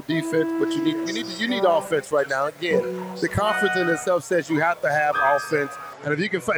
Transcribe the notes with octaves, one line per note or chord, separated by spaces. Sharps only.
E4
G3
F#3 B4
D#5 F#5
D6 D#6 G6 G#6